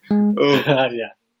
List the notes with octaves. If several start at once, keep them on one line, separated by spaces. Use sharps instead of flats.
G#3